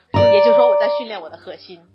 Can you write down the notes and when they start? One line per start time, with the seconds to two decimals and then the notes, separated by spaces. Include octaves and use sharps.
0.14 D5 A#5